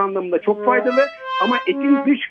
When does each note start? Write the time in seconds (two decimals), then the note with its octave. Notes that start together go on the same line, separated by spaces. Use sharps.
0.44 G#3
0.80 E5
1.19 C5
1.67 C#4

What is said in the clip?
anlamında çok faydalı. Ama etin dış